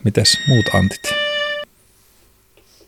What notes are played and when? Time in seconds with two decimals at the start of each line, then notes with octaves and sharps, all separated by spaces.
0.25 A#6
1.05 D5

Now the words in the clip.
Mites muut Antit?